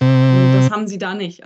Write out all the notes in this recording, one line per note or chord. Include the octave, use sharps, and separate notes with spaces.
C3